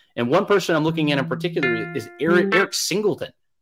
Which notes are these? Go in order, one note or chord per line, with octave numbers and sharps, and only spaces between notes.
E3
F4
G3 G4
A3 A4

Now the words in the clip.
and one person I'm looking at in particular is Eric, Eric Singleton.